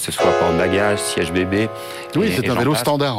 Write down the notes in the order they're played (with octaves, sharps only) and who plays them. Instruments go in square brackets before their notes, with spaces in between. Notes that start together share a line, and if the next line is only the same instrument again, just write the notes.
[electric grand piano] F4 G#4 B4 C#5 E5 F#5